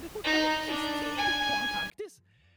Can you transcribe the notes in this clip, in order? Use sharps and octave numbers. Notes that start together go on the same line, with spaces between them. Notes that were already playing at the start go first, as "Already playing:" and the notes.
D#4
D4
G#5